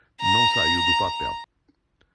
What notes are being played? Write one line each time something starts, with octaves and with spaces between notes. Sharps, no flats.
A#5